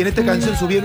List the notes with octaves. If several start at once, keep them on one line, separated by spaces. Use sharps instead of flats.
A#3